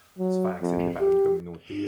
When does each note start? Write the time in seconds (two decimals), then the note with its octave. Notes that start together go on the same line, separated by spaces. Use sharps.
0.19 F#3
0.62 F2
1.01 G4